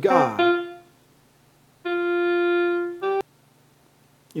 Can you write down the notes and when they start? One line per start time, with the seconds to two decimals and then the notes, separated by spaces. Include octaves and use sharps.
0.10 C4
0.39 F4
1.86 F4
3.03 G4